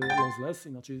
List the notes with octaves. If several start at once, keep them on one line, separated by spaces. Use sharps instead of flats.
A6
G5
C6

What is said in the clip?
lossless, inaczej